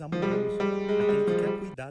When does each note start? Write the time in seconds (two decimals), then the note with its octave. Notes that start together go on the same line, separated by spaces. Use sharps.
0.12 F3
0.22 G3
0.31 G#3
0.60 G3
0.88 G#3
1.01 G#3
1.09 G3
1.28 F3
1.46 G3